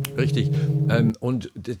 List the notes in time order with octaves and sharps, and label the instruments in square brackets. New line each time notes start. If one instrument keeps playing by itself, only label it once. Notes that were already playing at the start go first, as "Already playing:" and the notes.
Already playing: [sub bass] C#3
[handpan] D#3
D#3
F#3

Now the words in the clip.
Richtig. Ähm, und